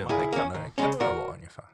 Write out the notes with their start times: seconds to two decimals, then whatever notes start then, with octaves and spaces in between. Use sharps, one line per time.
0.09 A#2 E4 G#4
0.33 A#3 C#4
0.55 D#2
0.78 C#3 G#3 C#4
1.00 A#2 F#4 A#4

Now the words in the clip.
Ja, det kan det, kan det vara ungefär.